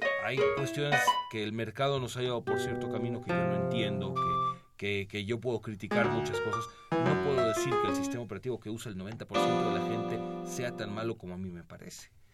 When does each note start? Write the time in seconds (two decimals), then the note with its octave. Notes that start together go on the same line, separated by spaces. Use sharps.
0.02 C#5 D#5
0.37 G#4 A#4 C#5
0.57 E4
0.92 B4 D5 D#5 F#5
1.07 B5
2.47 B2 G4
3.29 C3 F3
4.16 D6
5.91 G#3
6.04 D2
6.33 A#4
6.53 D6
6.92 E3
7.06 F#2
7.38 E5
7.56 F4
7.71 G#4
7.88 C#4
9.34 F3 G3 B3 D4